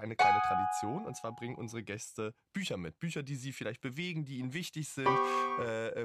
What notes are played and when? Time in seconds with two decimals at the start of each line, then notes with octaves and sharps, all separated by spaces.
0.19 F#5 G#5 D#6
5.06 B3 G4 C5 B5 C#6